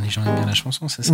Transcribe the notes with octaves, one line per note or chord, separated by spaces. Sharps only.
D#3 G3 G#3 B3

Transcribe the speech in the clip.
Les gens aiment bien la chanson, c'est ça?